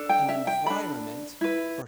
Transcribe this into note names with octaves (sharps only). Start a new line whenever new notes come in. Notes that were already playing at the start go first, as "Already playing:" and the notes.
Already playing: D4 A4
G5
E5
G5
D4 A4 B5
E4 B4